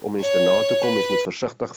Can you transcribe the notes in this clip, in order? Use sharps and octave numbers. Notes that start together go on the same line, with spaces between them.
C#5
B4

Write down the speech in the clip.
om mense te na te kom. Mens moet versigtig